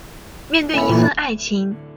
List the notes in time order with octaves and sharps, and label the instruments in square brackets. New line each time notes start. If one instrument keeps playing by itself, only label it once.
[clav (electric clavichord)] A2 E4 [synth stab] C#4
[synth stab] A#2 E3